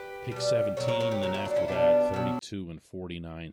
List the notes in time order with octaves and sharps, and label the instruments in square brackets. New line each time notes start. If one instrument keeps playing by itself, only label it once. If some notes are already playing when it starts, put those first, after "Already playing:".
Already playing: [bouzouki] G4 B4
B2 G3
B2 F#3 A#4 C#5
A#4 C#5
A#4 C#5
G4 B4
A#2 F#3 F#4 A#4
E4 G4
D4 F#4
C#4 E4
B2 G3 B3 D4
B2 F#3